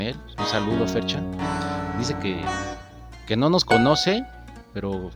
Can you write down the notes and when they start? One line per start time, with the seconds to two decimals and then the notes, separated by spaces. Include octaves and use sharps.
0.38 A#2 D#4 G#4
0.70 F#2 C#4
1.39 E2 D3 E4
2.43 G2 F#4
3.71 F#5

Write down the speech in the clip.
él. Un saludo, Fercha. Dice que, que no nos conoce, pero